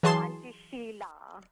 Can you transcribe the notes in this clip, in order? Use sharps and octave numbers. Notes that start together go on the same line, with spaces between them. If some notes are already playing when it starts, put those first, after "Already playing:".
E3 F#3 G#4 A5 C6 E7